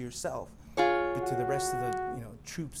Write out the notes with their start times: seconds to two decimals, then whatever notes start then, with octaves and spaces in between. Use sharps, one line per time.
0.77 F4 G#4 C#5
1.23 F#4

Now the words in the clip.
yourself, but to the rest of the, you know, troops